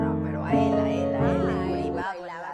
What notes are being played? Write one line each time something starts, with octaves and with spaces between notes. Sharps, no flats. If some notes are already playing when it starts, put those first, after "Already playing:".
Already playing: F2 D#3 A3
F#2 C#3 A3 F5
D#5
C#5
D#2 C#3 F#3 A4
F#4
F4